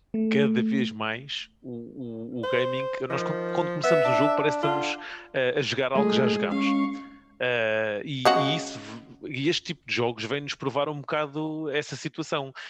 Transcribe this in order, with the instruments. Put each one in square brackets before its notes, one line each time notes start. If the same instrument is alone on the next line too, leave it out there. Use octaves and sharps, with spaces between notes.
[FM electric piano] A3
[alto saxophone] C5
[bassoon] D#3 [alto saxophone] F3
[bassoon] B3 [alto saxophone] E5
[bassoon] D4
[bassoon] D3 [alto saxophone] F4
[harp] G#3 [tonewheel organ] A3 [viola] F4 G#4
[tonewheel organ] C#4 [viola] F5 C#6
[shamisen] C#3 G#3 F#4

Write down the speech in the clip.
cada vez mais o, o, o gaming, nós quando, quando começamos o jogo parece que estamos eh, a jogar algo que já jogámos. Eh, e, e isso, e este tipo de jogos vem-nos provar um bocado essa situação.